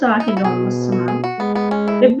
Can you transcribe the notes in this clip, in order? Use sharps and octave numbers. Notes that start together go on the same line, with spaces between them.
D#4
E4
F#4
B2 G#4
F#4
G#4
F#4
G#3 B3
B3
C#4
E4